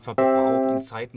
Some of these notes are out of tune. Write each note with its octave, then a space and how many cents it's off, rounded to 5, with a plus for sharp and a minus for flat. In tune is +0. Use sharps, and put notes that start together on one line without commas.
C4 +20 G4 +0 E5 -5